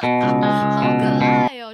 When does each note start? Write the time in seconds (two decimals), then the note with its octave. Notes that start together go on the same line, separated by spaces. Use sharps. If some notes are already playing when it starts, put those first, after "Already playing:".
0.03 B2
0.24 C#2
0.43 G#3
0.62 C#2
0.82 B2
1.02 C#2
1.21 B2